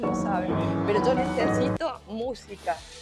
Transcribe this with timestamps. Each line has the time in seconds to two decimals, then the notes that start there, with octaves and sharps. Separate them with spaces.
0.03 F#1 E2 D#3 F#3 C#6
0.48 G#1 F#2 C#3 E3
0.94 E2 D#3 F#3 B5
1.17 F#5
1.40 A1 G#2 F#3 D#5
1.55 B4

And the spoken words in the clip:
lo saben, pero yo necesito música,